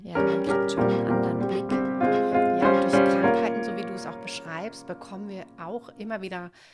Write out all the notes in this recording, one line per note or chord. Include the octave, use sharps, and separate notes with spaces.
G3 C#4 G4 A#4
G3 C#4 G4 A#4
A#2 G3 C4 G4 A#4
A#2 G3 C4 G4 A#4
G3 C4 G4
G3 C4 G4
G#3 C4 F4
G#3 C4 F4
G3 C#4 F4 C5
G3 C#4 F4 C5
A#3 F4 A#4 C#5